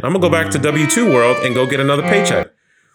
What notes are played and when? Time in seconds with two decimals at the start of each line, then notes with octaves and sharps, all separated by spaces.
0.18 G2
0.70 D#4 E4
1.06 D5
1.52 C#5
1.99 F3 G4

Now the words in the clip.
I'm gonna go back to W 2 world and go get another paycheck.